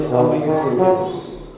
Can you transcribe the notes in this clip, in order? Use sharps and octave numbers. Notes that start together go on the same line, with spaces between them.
B2
D#3
F#3